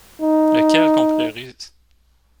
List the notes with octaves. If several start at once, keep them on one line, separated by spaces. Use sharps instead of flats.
D#4